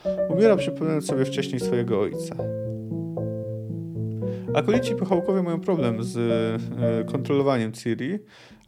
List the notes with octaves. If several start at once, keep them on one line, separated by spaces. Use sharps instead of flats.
F#3 D5
D5
C#3 C#5
C#5
C#3 C#5
F#3
C#3 C5
F#3
F#3 A#4
F#3
E3 B4
A2 C5
A2
E3
A2 C5
A2
E3
A2
F#3 B4
B2 A#4
B2 C5
A#4
F#3
C5
F#3
F#3
F#3 C#5
F#3
F3 D5
A#2
F3 D5
A#2